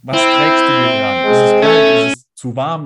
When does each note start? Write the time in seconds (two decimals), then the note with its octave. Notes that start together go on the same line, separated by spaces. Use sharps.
0.13 C4 E4
1.24 G#3
1.62 A3 C#4